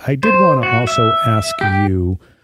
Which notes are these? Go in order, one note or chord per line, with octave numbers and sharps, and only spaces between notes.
C5
F#4
E5
G4